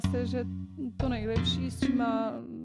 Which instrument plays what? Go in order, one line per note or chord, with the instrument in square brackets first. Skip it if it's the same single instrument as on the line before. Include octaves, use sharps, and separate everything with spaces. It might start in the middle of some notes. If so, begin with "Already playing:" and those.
[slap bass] F#2
D1
F2 B2 D3
C4 C#4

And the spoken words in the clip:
se, že to nejlepší, s čím má